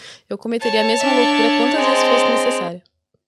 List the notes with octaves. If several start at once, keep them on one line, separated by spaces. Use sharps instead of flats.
C#5 A5
D4 E5
G#3 C4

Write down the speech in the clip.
Eu cometeria a mesma loucura quantas vezes fosse necessário.